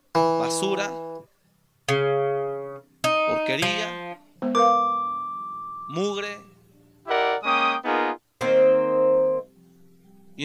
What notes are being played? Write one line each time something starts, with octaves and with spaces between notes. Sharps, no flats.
E3
C#3
D#4
F3
G#3 B3 C5
A#4 B4 F5 D6
E4 G4 A#4 D5 D#5 F#5
G#3 A#3 C#4 G5 D#6
A#3 B3 D#4 F4 G#4 A#4
D#3 A#3 C4 C5